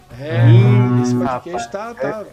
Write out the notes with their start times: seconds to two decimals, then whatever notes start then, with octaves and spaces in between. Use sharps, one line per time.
0.29 A#2
0.61 B2